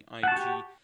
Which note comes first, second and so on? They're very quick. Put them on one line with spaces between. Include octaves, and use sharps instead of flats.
F#5 A5 F#4 G4